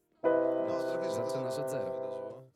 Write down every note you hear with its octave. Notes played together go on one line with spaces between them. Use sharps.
C3 E4 B4 D#5